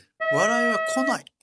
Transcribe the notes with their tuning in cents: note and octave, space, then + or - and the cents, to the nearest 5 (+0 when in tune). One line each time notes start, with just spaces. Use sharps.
E5 -40